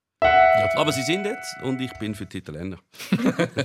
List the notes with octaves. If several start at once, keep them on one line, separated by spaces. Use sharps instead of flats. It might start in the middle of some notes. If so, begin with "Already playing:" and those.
E5 F#5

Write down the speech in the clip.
Ja, Aber sie sind jetzt und ich bin für die Italiener.